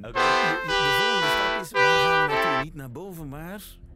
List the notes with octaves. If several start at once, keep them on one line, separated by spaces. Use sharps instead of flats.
B3 E4 G4 A4 C5
G4 B4
A3 E4 G4
G4 B4
C4 E4 G4 A4